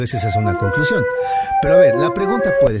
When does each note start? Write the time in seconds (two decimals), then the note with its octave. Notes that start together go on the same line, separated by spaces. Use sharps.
0.14 F5
0.43 F4
0.60 B4
1.17 G5
1.62 C#5
1.93 F4
2.18 G4
2.38 C#5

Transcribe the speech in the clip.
vez esa es una conclusión. Pero a ver, la pregunta puede